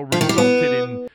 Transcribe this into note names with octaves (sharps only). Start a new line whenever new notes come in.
F3
D#3
G3
B3